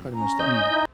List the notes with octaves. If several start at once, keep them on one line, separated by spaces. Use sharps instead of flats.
C#4 A#5
D#5 G6
D#4 E4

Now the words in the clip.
わかりました、うん、